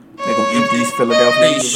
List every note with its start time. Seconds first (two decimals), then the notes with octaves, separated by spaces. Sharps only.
0.20 C#5
1.11 D#5